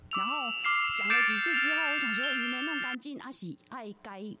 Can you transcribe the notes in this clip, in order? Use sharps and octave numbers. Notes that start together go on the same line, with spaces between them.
D6 E6 F7
D6 F6 C7 E7
D6 G6 A6 C#7 D7 E7
F6 F7
G7